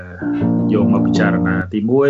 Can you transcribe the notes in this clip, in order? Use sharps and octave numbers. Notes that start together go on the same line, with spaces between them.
A#1
A#2 F3 A#3
A#1
A#2 F3 A#3
A#1
A#2 F3 A#3
A#1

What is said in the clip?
យកមកពិចារណាទី